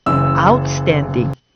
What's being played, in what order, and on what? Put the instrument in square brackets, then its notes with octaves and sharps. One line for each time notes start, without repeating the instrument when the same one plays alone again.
[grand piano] F#1 F#2 E3 E6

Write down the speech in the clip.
outstanding,